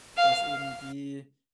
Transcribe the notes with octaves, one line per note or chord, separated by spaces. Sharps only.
F5